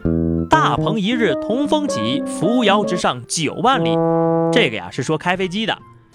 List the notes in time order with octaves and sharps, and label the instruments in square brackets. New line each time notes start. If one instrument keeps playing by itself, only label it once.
[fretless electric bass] E2
D3
D#3
[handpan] D#4
D#5
D4
G3
C#5
C4
D#5
A3
C#5
[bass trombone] E3